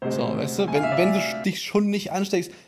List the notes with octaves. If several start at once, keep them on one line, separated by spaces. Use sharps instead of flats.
D2 C3 G#3 C5
G#5
F5
E5
D5